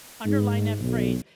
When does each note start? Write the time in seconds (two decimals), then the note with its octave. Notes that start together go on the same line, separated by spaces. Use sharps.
0.24 G#2
0.80 B1